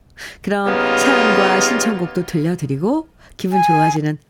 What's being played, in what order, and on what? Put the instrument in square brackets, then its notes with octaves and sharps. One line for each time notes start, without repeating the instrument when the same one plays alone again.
[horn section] C#3 G3 A#3 B3 D#4 F4
[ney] G#5